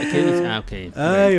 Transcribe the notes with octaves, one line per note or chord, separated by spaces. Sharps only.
F3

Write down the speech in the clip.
¿qué dice? Ah, ok. Ay,